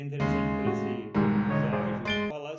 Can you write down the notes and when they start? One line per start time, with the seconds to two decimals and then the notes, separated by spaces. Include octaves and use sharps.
0.20 D#2 C#3 G#3 C6
0.65 A2 F#4
1.15 E1 G#2 D#3 G3 G#3
1.49 D3 C#5 D#5
1.73 G#4 C5 D5
2.05 G#3 C6 A6 D7 G7